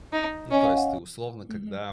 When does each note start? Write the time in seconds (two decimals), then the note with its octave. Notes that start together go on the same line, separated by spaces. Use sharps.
0.13 D#4
0.51 C#4 D#5
0.65 F5
0.77 F#5